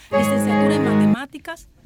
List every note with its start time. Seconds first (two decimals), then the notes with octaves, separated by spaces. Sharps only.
0.12 G#2 D#3 G#3 G#4 C#5
0.48 G#4 C#5
0.83 F#4 A#4